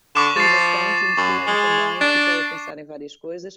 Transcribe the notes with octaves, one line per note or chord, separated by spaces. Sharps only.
D3 C#6 D6 E7
F3 A6 C7
F#2
G#3
D4